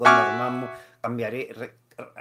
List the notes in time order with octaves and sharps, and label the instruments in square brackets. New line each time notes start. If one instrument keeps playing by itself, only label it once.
[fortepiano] F#4 E5 G#5 C#6 D6 F6